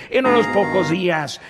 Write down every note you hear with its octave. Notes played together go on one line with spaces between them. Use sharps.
D2 G#2 G#4 F5 A#5
B2
G2 D#3 F5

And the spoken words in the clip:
en unos pocos días.